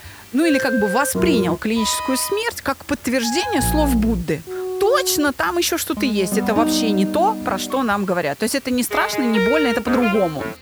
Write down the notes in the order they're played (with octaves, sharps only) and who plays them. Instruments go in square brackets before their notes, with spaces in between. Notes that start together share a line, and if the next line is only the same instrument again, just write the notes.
[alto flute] C5
[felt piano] F#2 A#2 [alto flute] A#4
[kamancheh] D#5 B5
[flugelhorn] G#5
[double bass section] A#1
[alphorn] F#4
[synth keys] G#3
G3 B3
[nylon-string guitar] D#4
[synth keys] C#6
[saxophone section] G#3
G#3
A#4
G#2
F4
C4
A2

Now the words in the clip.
ну или как бы воспринял клиническую смерть как подтверждение слов Будды. Точно, там еще что-то есть. Это вообще не то, про что нам говорят. То есть это не страшно, не больно, это по-другому